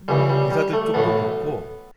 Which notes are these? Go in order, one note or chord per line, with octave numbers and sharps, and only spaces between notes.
C#2 C#3 E3 G3
G3
G3
A3
B1 A2 E3 B3